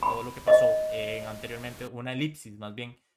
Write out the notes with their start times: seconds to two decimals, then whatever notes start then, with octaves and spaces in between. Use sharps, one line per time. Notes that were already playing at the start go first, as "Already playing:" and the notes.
0.03 B5
0.48 D#5